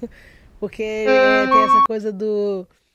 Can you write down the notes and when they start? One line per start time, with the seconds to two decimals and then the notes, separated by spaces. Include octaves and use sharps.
1.07 C4
1.52 C#6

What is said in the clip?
Porque é, tem essa coisa do,